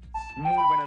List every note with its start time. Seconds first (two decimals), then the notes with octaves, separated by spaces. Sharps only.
0.14 A5
0.45 G5
0.58 B5